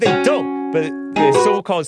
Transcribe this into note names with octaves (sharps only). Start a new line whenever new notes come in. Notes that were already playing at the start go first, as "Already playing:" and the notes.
C#4 F#4
D#4 G#4
F#4 B4